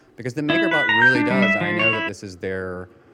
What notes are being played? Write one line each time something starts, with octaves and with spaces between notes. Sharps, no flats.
E4
B4
A#5
G6
D4
G3
E5
F3
C#5
E4